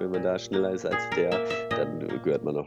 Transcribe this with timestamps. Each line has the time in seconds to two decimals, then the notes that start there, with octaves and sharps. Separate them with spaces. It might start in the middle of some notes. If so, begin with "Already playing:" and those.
Already playing: G3
0.14 A#2
0.53 A#3
0.91 A#2 G#4
1.12 A#4
1.32 A#3 E5
1.50 E5
1.71 A#2 D#5
2.09 A#3